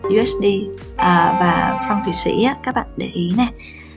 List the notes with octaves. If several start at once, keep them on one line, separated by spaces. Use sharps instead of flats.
G4
C4 A5